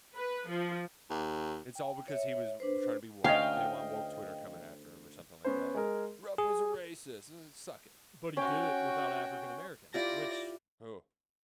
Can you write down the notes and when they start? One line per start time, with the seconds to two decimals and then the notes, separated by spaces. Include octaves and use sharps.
0.16 B4
0.48 F3
1.10 D#2
1.75 G5
2.08 C#5 E5
2.60 D4 B4 C5
3.24 D2 C#4 D#5 F5 G5
5.45 B3 C#4 C5
5.74 G#3 G#4 A#4
6.38 G#4
8.37 C#4 F#4 G5
9.94 E4 F4 G4 D5 A#6